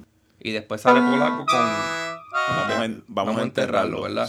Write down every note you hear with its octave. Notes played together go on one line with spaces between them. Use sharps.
A3 B3 B5 F6
E3 E5 D6 D#6
F#4 D#5 F5
C4 E5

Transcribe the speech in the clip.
Y después sale Polaco con. Vamos en- vamos a enterrarlo, ¿verdad?